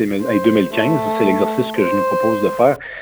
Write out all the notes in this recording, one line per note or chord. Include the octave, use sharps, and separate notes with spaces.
C5
A3
C5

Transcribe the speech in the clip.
et 2015, c'est l'exercice que je nous propose de faire,